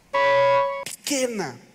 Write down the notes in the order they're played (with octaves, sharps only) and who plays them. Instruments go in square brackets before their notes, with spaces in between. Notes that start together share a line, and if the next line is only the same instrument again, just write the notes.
[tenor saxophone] C#5 [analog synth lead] B5